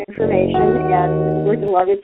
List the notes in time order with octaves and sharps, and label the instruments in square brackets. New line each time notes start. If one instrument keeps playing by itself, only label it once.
[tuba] F#1
[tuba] D#2 [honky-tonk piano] F#4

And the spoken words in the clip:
information, and we're delighted